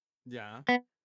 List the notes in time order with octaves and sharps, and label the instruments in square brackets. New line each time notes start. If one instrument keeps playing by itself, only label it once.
[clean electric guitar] B3